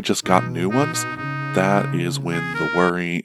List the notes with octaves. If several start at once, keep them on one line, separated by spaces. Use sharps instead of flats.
B2 D#4
D#4
D#4
C#3 D#4
G#4
A#4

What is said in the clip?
just got new ones, that is when the worry